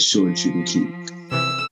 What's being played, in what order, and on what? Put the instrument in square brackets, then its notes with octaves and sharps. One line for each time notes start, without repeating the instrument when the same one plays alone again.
[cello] F3
[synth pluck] C3 E3 [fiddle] E6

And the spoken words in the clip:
sure that you can keep.